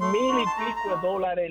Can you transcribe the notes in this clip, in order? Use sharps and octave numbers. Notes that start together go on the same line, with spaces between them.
A3 C6
D#4 F#4
A5
A3 A#5
A#5
D#4 F#4